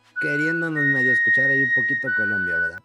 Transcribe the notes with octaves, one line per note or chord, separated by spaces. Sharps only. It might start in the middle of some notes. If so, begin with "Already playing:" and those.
F#6
A#6
F#6